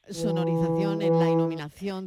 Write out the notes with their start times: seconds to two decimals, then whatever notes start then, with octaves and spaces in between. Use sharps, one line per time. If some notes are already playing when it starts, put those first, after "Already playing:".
0.16 E3
0.99 E3